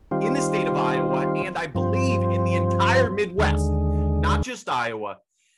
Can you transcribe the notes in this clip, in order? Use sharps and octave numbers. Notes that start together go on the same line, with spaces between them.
D#3 G3 C4 F4
G2 F3 C4
D#2 D3 G#3